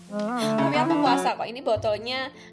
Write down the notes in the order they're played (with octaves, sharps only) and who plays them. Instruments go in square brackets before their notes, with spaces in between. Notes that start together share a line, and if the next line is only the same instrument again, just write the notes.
[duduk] G#3
B3
[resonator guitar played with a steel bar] D3 [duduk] A3
[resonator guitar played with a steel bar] C#3
[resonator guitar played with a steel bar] D3 [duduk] B3
[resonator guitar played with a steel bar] E3 [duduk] E4
[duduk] D4
[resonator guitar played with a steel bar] F#3 [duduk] C#4